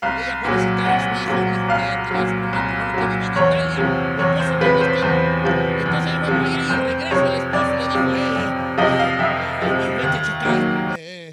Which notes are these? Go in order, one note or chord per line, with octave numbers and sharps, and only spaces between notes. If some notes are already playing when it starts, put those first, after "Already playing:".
C2 F5
A#2 F#3
C2 F#5
A#2 F#3
C2 F5
A#2 F#3
C2
A#2 F#3
E2 C#5
C3 F3
E2 C#5
C5
C3 F3 B4
C5
E2 C5
C3 F3
E2
C3 F3
F2 C5
C3 F3 C#5
F2 D5
C3 F3
F2
C3 F3 D#5
F5
F2 E5
C3 F3
D#2
D#3 F#3 A#3